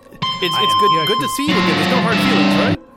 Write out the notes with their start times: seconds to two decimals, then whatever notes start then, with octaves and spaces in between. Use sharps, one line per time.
0.23 C6
1.48 F#3 F4
2.12 G2 E5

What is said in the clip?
It's I it's good good to to- see you again. There's no hard feelings, right?